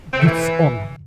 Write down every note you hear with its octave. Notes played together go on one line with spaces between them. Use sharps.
C4
A3
E3